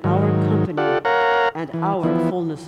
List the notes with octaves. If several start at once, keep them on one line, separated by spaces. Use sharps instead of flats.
G#2 D#3 F#3
F4 G4 A4 D5 F#5
A#4 C#5 F5 F#5 A#5
E3
E3 F3 B3 E4